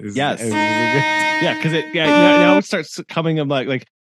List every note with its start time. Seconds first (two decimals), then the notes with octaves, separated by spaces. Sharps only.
0.52 D#4
2.05 D4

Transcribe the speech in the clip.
This is- Yes. this is good. yeah, because it yeah now, now it starts coming of like like